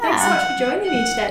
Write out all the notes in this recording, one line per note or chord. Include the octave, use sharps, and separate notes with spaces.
F#5
F#5